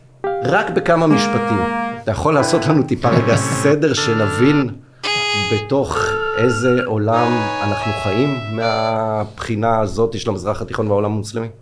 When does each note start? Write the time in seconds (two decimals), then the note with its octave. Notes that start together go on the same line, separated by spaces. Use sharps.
0.24 G4 F5
1.11 G#3 A#3
2.38 D3 E4 B4 G5
3.04 A2 C3 C#4
3.97 D3 A4 F6
5.03 G#4
5.95 A4 F6
7.12 D#4 B4 C#5 G#5
7.79 E5
8.61 D5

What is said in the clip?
רק בכמה משפטים. אתה יכול לעשות לנו טיפה רגע סדר שנבין בתוך איזה עולם אנחנו חיים מהבחינה הזאת של המזרח התיכון והעולם המוסלמי?